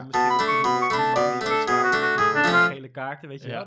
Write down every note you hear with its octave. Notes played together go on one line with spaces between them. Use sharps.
B2 A5
B5
A3 D4
C#6
B2 B5
C#6
A3 D4 B5
A5
B2 D5
A3
D4 A4
B2 G#4
F#4
A3 D4
F#4
A2 G#4
D4
F3 A3 C#4
F4